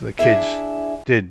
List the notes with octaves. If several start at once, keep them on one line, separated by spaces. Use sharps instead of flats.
D4 E4 G#4 E5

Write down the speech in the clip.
of the kids did